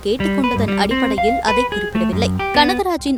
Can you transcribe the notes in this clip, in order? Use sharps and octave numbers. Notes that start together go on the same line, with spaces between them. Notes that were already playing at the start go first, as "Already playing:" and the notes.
G3
B4
G2
G3
C4
F5
B4
G#4
A3
F#2
G4
B3